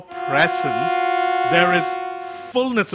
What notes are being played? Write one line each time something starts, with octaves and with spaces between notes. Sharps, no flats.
F4 F#4